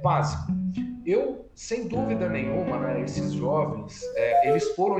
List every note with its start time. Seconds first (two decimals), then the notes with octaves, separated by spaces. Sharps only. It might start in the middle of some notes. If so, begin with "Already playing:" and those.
0.04 D3
0.30 E1
0.49 F#3
0.77 B3
1.93 A1 A2 E3 C#5
2.67 G1 D3 C4
3.16 G2 D3 F#3
4.02 B4
4.14 C#5
4.32 F5
4.46 A4
4.59 G#4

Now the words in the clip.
básico. Eu, sem dúvida nenhuma, né, esses jovens, é, eles foram